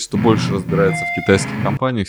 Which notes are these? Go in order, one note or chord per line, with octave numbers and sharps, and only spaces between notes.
F2 B2
E2
F5
C3 G#3
G#2 C#3